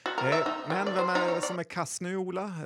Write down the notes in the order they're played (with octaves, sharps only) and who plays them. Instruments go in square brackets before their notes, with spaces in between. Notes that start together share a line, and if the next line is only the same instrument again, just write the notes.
[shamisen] F#4
A#4
E5
D#4
D#3
D5
C5
D#4
C#5
D5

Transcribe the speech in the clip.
Eh, men vem är det som är kass nu, Ola?